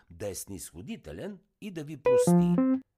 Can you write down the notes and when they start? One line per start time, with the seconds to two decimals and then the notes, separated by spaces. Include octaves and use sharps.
2.06 B4
2.27 F3
2.58 C4